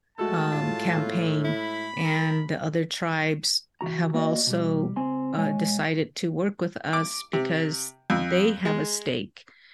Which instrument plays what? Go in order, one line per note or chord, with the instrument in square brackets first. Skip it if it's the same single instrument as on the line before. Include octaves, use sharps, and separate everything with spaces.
[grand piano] G#3 A3 F#4 [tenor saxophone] A4 [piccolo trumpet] A5
[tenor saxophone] A2 [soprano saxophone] F4
[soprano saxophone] E4 [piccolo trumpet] B5
[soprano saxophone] A#4
[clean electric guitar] C#2 E3 F#4 A#5
A#3 F#4 D5 D#5
B2 G3
C#2 C4 G#5 C6
B1 G#3 C#5 G#5
[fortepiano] D6
C3
F2
G#3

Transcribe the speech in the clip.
um, campaign, and the other tribes have also uh, decided to work with us because they have a stake